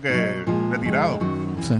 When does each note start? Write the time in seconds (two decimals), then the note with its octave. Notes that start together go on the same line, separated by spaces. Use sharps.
0.10 B2 F#3 D#4
0.47 A#2 F3 G#3 F4
0.84 F2 C3 D#3 G#3
1.20 F#2 D#3 F#3 F#4
1.57 C3 E3